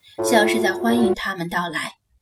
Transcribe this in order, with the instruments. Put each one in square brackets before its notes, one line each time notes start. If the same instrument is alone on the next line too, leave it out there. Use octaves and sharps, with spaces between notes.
[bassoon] A2 [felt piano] F4
[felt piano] F#4
[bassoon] A#2 [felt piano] F4
[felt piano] F#4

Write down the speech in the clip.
像是在欢迎他们到来。